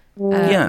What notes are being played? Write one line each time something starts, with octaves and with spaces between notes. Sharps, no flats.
G3